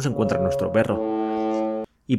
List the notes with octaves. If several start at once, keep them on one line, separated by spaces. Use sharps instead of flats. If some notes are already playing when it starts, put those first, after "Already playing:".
C#3
A2